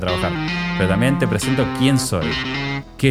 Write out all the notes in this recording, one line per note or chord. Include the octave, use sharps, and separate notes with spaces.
F#3
F3
D#3
F3
C3
A#2
C3
C3
C#3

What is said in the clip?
trabajar. Pero también te presento quién soy, qué